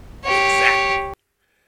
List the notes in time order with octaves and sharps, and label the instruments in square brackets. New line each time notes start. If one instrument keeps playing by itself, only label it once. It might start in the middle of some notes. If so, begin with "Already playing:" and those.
[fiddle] G4 C#5